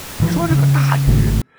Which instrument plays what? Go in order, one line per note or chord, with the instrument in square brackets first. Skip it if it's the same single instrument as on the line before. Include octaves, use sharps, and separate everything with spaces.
[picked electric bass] A1 E3 F3
C#3
[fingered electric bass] G#1 A2